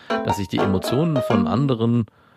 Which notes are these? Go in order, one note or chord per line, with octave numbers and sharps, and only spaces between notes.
A3 C4 B4
A#5
G3 A3 B3
E4 D#5
D#5
A#3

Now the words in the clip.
dass ich die Emotionen von anderen